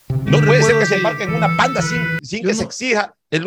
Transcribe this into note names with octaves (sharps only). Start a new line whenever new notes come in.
C3
D3 G4
E3 A4
E3 B4
E3